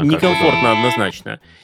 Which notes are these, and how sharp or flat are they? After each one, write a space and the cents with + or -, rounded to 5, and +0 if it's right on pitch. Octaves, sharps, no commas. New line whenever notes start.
E4 +25 A4 +0